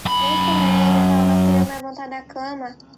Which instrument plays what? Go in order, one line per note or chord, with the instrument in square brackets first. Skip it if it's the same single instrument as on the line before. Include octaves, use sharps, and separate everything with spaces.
[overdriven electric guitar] F#2 B5